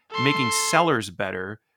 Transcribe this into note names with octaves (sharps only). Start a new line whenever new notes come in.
A4 C6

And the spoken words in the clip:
making sellers better